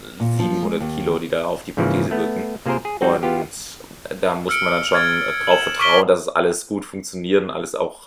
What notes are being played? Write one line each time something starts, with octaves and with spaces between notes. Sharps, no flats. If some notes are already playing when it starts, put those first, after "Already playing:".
A#2
F3
G#3
D#2
G#2 C#3 E3 F3 A#3
A3 B3
C3 A#3 F4 G#4 A#4 C5
G#4
G3 C4 D#4 F#4
B3 F4 G4
E6 F6 C#7 D7
F6 G#6 A6
E7 F#7
C#6 D6 F6 B6 D7 G7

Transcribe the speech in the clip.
700 Kilo, die da auf die Prothese wirken. Und da muss man dann schon drauf vertrauen, dass es alles gut funktioniert und alles auch